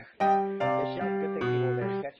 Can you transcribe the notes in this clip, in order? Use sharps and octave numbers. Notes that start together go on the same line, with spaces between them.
G3 D#5 G5
C3 D5 F5
G3
B2
G3